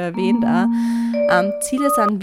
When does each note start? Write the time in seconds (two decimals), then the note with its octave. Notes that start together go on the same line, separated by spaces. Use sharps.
0.14 A#3
1.14 D5
1.78 D#6